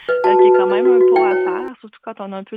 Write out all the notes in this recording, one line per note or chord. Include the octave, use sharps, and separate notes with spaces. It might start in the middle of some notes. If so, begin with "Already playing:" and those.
B4
F#4 A5
F#4
B4
B4
F#4
F#4
E4 G5
C#5
E4